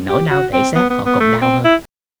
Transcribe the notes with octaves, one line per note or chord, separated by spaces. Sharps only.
G4
F#4
C4
B3
B3
B3
A3
C4
E4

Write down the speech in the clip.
nỗi đau thể xác họ còn đau hơn.